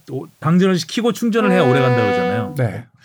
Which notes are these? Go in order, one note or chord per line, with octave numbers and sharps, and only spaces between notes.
B3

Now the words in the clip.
오- 방전을 시키고 충전을 해야 오래 간다 그러잖아요. 네.